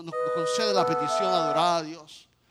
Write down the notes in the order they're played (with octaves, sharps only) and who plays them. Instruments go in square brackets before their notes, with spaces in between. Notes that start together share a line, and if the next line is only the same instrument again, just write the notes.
[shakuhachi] B4 [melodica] D#5
[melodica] B3 A4
[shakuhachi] E5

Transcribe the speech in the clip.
concede la petición adorar a Dios.